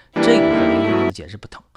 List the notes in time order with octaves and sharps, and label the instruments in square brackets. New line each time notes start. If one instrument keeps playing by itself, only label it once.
[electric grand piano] E3 G3 A#3 D4 [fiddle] E4
[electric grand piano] D3 G3 A#3 D#4
B2 F#3 A3